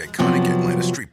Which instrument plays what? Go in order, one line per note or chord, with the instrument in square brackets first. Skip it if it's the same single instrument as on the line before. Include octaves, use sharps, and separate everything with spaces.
[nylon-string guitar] C3 F3 F#3 B3